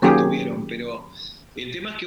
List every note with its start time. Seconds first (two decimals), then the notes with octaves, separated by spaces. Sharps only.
0.02 D#3 F#3 A#3 C#4 G4 G#4